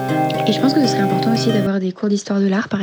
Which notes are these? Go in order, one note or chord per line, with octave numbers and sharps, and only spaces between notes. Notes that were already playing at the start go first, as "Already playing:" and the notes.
Already playing: C3 G3 G#4
D#3 C5
C3 C#5
G3
C3
D#3
C3
D#5